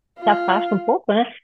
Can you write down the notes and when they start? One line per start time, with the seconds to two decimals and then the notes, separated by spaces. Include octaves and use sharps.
0.19 F4